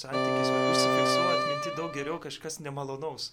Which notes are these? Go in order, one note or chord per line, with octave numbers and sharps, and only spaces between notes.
C3 D5